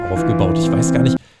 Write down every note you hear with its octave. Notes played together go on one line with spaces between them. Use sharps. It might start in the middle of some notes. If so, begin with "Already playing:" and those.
Already playing: F4
E3
E3
C4
C4